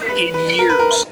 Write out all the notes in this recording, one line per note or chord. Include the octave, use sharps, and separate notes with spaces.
B4
B4
A#4
B4
A#4